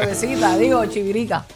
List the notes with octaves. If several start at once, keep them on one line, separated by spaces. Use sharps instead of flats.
D2 A2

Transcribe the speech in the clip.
bebecita, digo, chivirica.